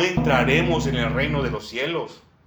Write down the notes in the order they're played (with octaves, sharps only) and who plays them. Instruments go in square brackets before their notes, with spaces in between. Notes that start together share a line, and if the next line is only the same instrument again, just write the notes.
[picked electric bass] C2 D#3 A#3 B3